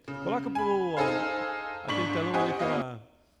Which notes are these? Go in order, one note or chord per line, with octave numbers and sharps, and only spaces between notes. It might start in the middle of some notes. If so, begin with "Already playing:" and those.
C#3
G#5 B5
D#4 G#4 A4 C5 F5
G#2 D4 C#6 B6 F#7
C4 G4 D#5 F#5 G#5
A#3 B3 F4 D#5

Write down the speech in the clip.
Coloca o, Aquele telão ali, aquela,